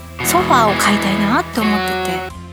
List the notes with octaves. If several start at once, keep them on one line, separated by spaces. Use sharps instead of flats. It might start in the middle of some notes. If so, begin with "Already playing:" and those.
E2 B2
E3 G#3
F#3 F#4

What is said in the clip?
ソファーを買いたいなって思ってて。